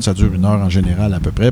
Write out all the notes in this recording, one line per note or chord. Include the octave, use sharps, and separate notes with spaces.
E3 F#3
D#2
G1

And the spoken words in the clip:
Ça dure une heure en général à peu près.